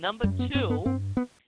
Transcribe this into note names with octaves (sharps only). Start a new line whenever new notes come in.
F#2 G3
B3
G2 C4
B3
G2 C4
B3